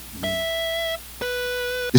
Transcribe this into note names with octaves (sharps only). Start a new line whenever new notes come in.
E5
B4